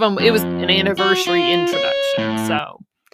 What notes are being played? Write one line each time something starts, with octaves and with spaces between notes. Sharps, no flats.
F2
F#4
F4
C#5
A2